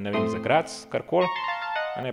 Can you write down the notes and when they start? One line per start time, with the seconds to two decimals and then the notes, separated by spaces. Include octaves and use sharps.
0.13 A2 A3 C4 C6 D#6
1.21 A#5 C#6
1.36 A5 C6
1.44 A#5
1.48 F5 A5
1.62 F5 A5
1.75 D#5 F#5